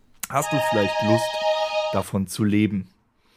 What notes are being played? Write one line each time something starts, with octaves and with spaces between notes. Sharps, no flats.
D#5 G#5 A#5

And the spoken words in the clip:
hast du vielleicht Lust, davon zu leben?